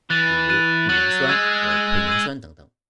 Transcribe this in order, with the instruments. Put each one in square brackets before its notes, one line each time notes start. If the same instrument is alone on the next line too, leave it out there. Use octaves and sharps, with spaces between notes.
[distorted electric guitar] E3 [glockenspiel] F#6 A6 D#7
[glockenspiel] F#6 A6 D#7
[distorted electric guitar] F#3 [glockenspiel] F#6 A6 D#7
[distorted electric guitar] G#3 [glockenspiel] E6 G#6 D#7 F#7
[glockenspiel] E6 G#6 D#7 F#7
E6 G#6 D#7 F#7